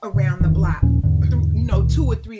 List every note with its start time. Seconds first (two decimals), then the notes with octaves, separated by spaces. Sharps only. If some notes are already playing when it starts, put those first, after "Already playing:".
0.14 A2 C#3
0.40 D1 F2 D#3 E3
0.82 D#2 A#2 F3 C#4
1.03 E2 G#2 D3
1.71 C#2 A#2 D#3